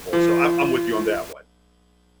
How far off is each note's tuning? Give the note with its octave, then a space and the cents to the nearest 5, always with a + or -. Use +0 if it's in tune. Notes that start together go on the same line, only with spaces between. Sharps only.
F3 -40